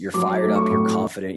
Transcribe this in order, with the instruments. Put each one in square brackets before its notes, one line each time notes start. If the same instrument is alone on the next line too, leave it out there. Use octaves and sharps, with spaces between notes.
[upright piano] F#3 D6
A3
C#6
A2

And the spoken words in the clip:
you're fired up, you're confident,